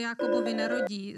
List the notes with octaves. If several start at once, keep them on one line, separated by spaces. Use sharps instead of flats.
D4 F4 C5 D5
D5
F5
D5
C5 F5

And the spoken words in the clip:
Jákobovi nerodí,